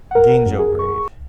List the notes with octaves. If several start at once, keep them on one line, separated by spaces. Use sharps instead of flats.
A#4 F#5
F#2
G#4
C#6